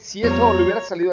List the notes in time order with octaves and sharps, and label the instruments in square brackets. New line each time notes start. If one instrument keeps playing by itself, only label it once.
[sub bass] F2 [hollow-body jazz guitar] F3 G3 [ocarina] B3 [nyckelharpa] C#5 A#5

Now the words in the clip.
si eso le hubiera salido